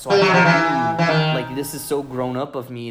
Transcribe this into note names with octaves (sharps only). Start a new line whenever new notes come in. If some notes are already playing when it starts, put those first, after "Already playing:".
G3
F#3
F3
E3
E3
D#3